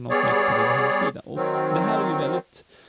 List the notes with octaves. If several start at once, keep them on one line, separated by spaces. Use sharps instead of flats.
G3 B3 G#4 C#5 D5
D#3 F#3 C4